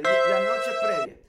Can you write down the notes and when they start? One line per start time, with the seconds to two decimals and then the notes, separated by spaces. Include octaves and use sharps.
0.05 C5 E5